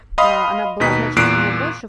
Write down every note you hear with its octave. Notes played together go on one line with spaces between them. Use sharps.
D#5 F5 B5 C6 D#6
D#2 B2 D#4 B4 B6
E2 A#2 F#6 C7 D7